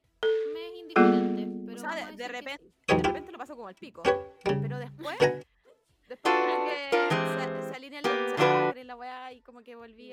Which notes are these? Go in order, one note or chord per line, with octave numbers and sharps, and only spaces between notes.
A4
G3 A#3 B3 F4 G#4 A4
B1 E2 G#3 G4 C#5 D#6
E4 F4 G4
C#4 G4 B4 C#5
C#3 G3
B2 D3 B4 F#5 G#5 A#5
D4 F4 F#4 A4 B4
D4 F4 A#4
E3 G#3 C4 G4
A#3 B3 G4
D3 F3 A3 D4 F#4 B4